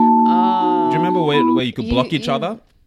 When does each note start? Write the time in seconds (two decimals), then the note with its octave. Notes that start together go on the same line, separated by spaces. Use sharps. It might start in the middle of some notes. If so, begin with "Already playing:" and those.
Already playing: A#3 D#4 F#4 A5
0.59 B3 D#4 F#4
1.33 B3 E4 B5